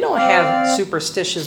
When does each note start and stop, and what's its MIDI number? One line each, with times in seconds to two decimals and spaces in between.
0.17 0.74 60
0.17 0.74 74
0.17 0.74 77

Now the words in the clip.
don't have superstitious